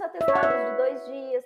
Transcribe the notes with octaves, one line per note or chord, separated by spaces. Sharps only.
E5
C#5
F#5
E5
B4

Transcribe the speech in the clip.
atestados de dois dias,